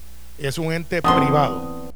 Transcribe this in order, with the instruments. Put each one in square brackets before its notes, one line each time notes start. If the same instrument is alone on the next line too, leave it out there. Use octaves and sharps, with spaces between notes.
[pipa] D3 B3 C6 [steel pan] E3 C4 [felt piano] D#6